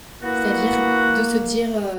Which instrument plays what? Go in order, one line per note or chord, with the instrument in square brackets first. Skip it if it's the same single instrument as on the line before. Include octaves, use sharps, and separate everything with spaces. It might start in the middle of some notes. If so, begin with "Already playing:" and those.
[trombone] A#3 [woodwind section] B3 E4 F#4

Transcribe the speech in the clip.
C'est-à-dire de se dire,